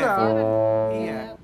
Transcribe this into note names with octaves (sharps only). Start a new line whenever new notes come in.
A2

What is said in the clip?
Pasti akan Iya.